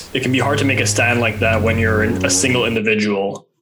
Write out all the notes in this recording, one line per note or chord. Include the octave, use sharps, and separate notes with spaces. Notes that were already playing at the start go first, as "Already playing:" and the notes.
G#2
F#1
F#2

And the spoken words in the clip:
It can be hard to make a stand like that when you're a single individual,